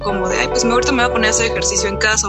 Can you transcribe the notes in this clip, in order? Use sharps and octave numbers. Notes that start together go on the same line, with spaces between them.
D5
F#4 B4
A4 D5
F#4 B4
F#4 B4
B4
D5
F#4 B4
A4 D5
F#4 B4
A4 D5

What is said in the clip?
como de, ay, pues ahorita me voy a poner a hacer ejercicio en casa,